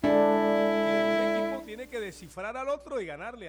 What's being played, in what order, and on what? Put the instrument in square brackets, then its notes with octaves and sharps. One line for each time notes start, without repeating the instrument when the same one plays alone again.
[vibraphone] G#3 A4 D5 [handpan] D4 [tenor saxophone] E4